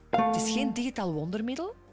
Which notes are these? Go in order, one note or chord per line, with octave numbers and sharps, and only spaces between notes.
A3 F5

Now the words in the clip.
Het is geen digitaal wondermiddel,